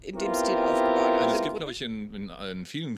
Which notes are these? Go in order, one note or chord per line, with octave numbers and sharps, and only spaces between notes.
B3 C4 E4 F4 G4 A#4